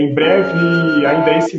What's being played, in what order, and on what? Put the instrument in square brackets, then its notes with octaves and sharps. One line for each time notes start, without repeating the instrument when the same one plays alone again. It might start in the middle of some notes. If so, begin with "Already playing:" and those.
[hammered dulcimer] F#2 C3 G#5 [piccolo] F6
[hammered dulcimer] E4 A5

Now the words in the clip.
em breve, ainda esse